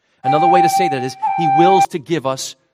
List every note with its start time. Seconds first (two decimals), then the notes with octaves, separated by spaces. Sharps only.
0.25 G5
1.22 A5
1.27 G5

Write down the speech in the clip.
Another way to say that is, He wills to give us